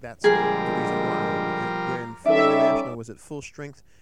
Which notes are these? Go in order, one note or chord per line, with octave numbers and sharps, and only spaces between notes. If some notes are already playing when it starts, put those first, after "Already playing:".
A#2 D3 F3 G3 G#3 G#4 A#4
G3 C#4 D#4 A4 D5 E5